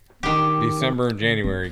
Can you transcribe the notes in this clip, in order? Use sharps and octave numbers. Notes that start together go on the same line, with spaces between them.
D#3 G4